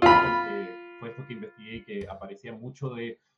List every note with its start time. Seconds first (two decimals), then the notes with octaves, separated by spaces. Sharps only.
0.02 F4 B5